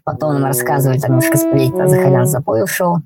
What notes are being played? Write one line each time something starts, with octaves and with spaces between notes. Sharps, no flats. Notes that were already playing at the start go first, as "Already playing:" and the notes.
B2
E4
F#3